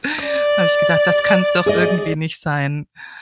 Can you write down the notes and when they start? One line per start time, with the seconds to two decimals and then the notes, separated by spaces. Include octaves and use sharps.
0.24 D5
1.66 G#4 D#5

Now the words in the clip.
Da habe ich gedacht, das kann es doch irgendwie nicht sein